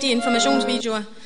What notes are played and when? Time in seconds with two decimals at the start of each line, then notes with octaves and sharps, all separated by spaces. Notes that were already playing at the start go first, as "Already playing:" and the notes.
Already playing: C#4
0.20 F5
0.33 G#3
0.44 A#3
0.55 C4